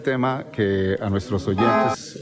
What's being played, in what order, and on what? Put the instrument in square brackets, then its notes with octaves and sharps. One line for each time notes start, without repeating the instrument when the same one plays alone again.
[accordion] A3 C4 G#4 [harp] G#5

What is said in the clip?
tema que a nuestros oyentes,